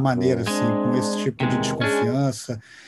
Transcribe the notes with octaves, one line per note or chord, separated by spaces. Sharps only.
F#2
G#3 C4 D4
E2 C3 D#3 G#3
G#3 C#4 D4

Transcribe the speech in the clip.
maneira, assim, com esse tipo de desconfiança